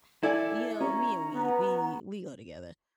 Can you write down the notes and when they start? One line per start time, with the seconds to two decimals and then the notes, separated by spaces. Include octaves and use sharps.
0.23 E4 A4 D5 G#5
0.81 C#4 A#5
1.35 B3